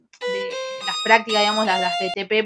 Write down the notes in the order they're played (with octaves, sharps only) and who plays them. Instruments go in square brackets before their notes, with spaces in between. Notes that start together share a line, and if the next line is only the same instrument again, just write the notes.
[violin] B4
C5
D#6
D#6
F5